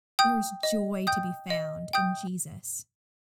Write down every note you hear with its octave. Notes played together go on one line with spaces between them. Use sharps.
G5 D#6 G6
D#5
G5 D#6 G6
D#5
G5 D#6 G6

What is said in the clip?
there is joy to be found in Jesus.